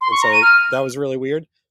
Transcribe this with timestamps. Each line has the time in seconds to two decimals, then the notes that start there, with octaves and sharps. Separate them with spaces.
0.01 C6
0.12 C#6
0.22 A#5
0.32 D#7
0.42 F6